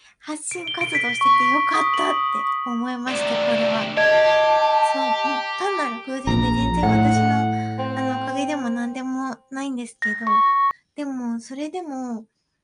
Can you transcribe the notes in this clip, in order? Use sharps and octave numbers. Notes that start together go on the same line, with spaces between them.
D7
G7
D7
B6
C#6
B6
D#6
F#7
D2 C3 D5
G4 D#5 A5 G#6
A#1 A#5
A2 F#5
C4
A#6
C#6